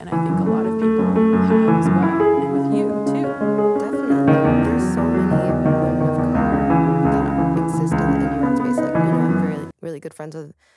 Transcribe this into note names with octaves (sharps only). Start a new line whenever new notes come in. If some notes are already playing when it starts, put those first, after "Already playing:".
E3
F#2
A3
A3
A3
F#2
A3
F#2
A3
E3
F#2
E4
G#4
C#3
C#3
G#3
G#3
C#3
C#4
G#3
G#4
C#4
C#4
C#3
D#3
E2
E2
F#3
E2
F#3
D#3
E2
D#3
E2
D#3
E2
C#2
C#3
E3
C#3
C#2
C#3
E3
E3
E3
C#2
C#3
C#3
B3
B3
D#4
E3
B3
F#2